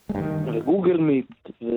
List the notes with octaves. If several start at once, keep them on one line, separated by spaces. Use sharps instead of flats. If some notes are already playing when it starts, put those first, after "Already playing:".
G#3
G2
D#3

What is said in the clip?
ו Google Meet